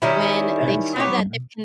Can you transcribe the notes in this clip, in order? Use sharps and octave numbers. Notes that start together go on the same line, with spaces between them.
D#3 G3 C#4 E4
B3 D#4 G4 C#5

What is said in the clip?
When yes. they have that, mm-hmm.